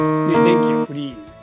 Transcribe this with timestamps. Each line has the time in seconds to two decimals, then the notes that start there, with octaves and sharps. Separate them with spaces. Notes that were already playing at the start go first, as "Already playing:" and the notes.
Already playing: D#3
0.34 A#3